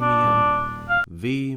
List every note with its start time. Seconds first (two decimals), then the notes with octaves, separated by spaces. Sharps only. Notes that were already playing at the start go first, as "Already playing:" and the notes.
0.01 D4
0.23 D#1
0.89 F5